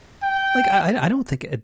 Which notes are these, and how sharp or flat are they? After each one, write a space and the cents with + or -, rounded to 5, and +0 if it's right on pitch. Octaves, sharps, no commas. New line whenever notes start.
G5 -15